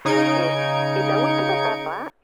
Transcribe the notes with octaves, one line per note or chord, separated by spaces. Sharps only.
C#3 D#4 G#6 C#7 D7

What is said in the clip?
Eh, en la última etapa,